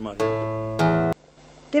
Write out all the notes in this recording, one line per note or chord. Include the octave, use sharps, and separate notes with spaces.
A2
E2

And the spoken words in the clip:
Marianne. Det